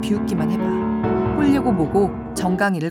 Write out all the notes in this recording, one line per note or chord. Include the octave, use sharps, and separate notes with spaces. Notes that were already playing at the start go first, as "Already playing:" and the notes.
Already playing: D2 C3
D2
D2
F#3
D2
C2 F#4 A4
C2
C2
D#2
D#2
D#2
F#3 D#4 G4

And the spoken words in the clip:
비웃기만 해봐. 홀려고 보고 정강이를